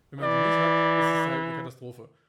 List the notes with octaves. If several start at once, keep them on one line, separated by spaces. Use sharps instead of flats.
E3 D5